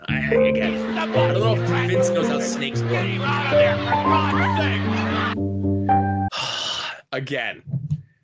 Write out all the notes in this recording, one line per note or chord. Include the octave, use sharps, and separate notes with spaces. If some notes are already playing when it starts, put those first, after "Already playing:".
D2
A#4
A3 C5
A3
A3
A#2 C5
A#2
F3
G3 C5
A#3
A#3
A#2
G3
A#2
G2 D5
G2
A5
G2 C6
A#5
G2
G2
A3
G2
G2
G2
G2 G5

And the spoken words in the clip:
I, I again, I don't know if Vince knows how snakes work. Get him out of there, for God's sake. Again,